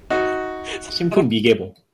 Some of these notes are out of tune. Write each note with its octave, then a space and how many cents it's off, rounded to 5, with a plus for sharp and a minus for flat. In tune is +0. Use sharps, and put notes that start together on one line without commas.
D#4 +20 F#4 +0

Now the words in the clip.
신품 미개봉.